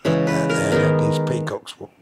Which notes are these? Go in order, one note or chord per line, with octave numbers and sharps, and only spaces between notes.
C#3 E3 G#3 C#5
B4
A#4
D#3 G#3 B3 A#4